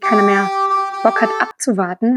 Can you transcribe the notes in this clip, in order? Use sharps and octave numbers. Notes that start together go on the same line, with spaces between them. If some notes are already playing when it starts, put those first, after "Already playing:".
G4
G4
G4
A4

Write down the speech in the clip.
keiner mehr Bock hat abzuwarten,